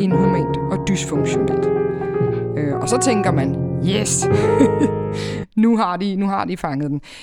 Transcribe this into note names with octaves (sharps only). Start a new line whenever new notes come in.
D2 C#3 F3 A#4
A#4
A#4
A#4
F2 C3 D#3 G#4
G4
G4
G#4
G4
G#4
G4
G#4
A#1 A#2 F3
G4
F#4
F#4
G4
F1 F2 C#3 F3
G4
G#1 G#2 D#3 G#4
A4
A#4
A#4